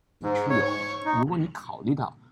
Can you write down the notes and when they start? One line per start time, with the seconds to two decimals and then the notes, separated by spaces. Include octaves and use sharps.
0.23 G#2
0.50 C#5
0.65 C#6
1.05 D#4